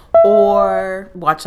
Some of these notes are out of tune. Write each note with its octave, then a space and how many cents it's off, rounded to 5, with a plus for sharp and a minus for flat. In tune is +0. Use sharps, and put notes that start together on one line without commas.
E5 +15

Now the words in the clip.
or watched